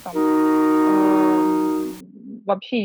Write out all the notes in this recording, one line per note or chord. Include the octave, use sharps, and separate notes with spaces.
D#4 F#4 A#4